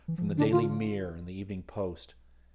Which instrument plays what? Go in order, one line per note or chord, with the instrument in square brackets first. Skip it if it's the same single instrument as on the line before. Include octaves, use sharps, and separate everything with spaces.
[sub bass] E3
F3
E3
[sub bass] D3 [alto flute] D4
[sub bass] D3 [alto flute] F4